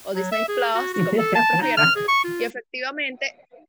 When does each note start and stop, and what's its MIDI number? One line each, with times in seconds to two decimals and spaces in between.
0.14 0.27 54
0.32 0.44 76
0.48 0.68 68
0.75 0.89 66
0.94 1.12 66
1.18 1.30 69
1.35 1.61 81
1.62 1.76 63
1.77 1.92 89
1.96 2.06 68
2.08 2.22 85
2.24 2.46 65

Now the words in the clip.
O Disney Plus, como ustedes prefieran. Y efectivamente